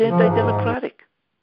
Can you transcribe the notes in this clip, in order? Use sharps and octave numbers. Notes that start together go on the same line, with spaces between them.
C#3
F3
E3
G#2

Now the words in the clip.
anti-democratic.